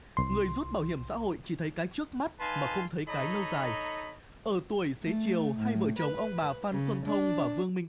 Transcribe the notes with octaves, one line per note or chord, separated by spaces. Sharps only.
C2 C6
D#4 B4 F5 G#5 A5 C6
D#4 A4 C#5 D#5 A#5 B5
A3
A2
B4
C#3
D4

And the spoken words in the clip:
Người rút bảo hiểm xã hội chỉ thấy cái trước mắt mà không thấy cái lâu dài. Ở tuổi xế chiều, hai vợ chồng ông bà Phan Xuân Thông và Vương Minh